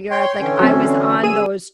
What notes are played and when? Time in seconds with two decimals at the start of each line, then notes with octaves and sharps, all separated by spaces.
0.11 C#5 G5 C6
0.40 D3 E3 C#4
0.59 F#3 C4
1.23 G#4 E6 D#7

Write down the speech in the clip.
europe like i was on those